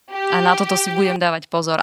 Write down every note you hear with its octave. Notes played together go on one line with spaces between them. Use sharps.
G4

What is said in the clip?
A na toto si budem dávať pozor.